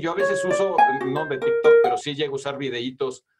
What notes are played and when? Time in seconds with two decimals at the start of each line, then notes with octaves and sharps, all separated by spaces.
0.20 C#5
0.50 D5
0.78 G#5
1.01 F#4
1.16 C5
1.42 A#4
1.64 A#4
1.84 F#5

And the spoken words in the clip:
Yo a veces uso, no de TikTok, pero sí llego a usar videitos